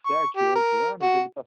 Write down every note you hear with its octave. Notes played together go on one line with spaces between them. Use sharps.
C#6
G4
A#4
F#4